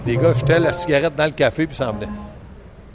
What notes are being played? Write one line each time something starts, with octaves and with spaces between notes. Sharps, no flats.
A#2
C3
A#2
C3
C#3
C3
F3
F#3
G#3
G#3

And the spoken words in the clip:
Les gars jetaient la cigarette dans le café puis s'en venaient.